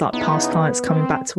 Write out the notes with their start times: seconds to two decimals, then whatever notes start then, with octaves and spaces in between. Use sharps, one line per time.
0.13 C#3 B3 D#4 E4
0.86 C4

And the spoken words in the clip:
like past clients coming back to